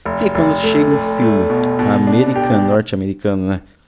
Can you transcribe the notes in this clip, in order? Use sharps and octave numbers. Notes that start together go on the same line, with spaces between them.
F1
F1
A3
A3
A3
B2
B2
D4
G4